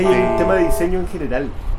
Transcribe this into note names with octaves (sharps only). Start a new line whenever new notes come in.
G#3 G4 E5 A5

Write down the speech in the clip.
hay un y- tema de diseño en general.